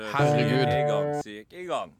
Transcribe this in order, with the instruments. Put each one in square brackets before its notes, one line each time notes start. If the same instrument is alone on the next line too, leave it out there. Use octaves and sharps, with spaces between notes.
[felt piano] D3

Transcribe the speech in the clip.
Herregud. Syk i gang, syk i gang.